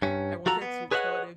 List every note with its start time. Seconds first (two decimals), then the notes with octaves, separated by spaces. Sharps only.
0.02 G2 C#4
0.46 F3 F#4 A4 A#5
0.62 B3
0.91 G#4 B4 C#5 D#5 E5 F#5